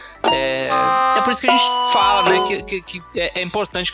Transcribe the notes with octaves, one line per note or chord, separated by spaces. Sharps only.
E3 A4 A#5
C4 D#6
B3 F5 B5
F#3 G#3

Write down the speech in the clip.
É, é por isso que a gente fala, né, que, que, que é, é, importante